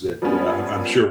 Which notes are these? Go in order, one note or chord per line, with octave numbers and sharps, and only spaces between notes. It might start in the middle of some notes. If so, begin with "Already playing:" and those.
F3 G3 G#3 A#3 B3 C#4